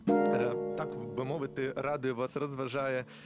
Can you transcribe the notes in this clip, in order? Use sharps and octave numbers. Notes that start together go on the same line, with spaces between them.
G#3 D4 F#4 A#4 F5